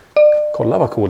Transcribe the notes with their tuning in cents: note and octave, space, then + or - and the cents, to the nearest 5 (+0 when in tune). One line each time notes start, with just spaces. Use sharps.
D5 +35